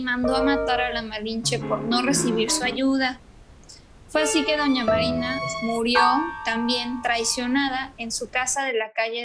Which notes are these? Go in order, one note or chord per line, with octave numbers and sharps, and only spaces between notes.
G#1 A#4 D#5 D6
C#2 C#3
D3 A3 C4 G#4
C4 F#4 G4
A3 F4 F#4 A4
D#4 G4 D5 D#5 B5
G3 A#3 C#4 G#4 F5
A4 D5 F6
D6
G#1 E2 E5
C#6
A5 A#5 C#6 D6 G6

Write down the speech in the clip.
mandó a matar a la Malinche por no recibir Ah. su ayuda. Fue así que doña Marina Es- murió también traicionada en su casa de la calle